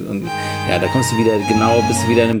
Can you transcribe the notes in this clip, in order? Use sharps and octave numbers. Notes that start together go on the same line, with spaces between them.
G2 D#3 G#3 G5
A#5
G2 E3 A#3 C#4 G#5
A#5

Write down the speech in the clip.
und ja, da kommst du wieder genau, bist du wieder in dem